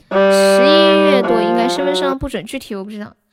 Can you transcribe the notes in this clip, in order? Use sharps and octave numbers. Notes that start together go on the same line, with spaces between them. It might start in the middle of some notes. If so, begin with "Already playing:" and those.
G3
F3
F#3